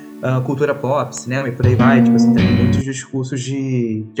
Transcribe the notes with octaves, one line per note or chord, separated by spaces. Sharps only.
G#2
B2 A#3 B3
A#1 G2 A#2 F#3